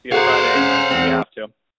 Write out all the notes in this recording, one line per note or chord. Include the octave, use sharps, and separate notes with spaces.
F#4 G#4 A4 C5 F5 F#5 A#5
C#4
E2 C4